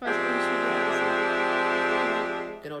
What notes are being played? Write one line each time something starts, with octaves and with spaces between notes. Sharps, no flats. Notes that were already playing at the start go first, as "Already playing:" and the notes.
F3 G#3 C4 G4 D5 E5